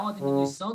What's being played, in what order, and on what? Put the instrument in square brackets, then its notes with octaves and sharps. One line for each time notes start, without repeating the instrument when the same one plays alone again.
[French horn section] C#3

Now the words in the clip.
uma diminuição